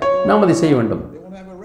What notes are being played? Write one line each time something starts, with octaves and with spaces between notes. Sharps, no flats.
C#5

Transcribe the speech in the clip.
நாம் அதை செய்ய வேண்டும்.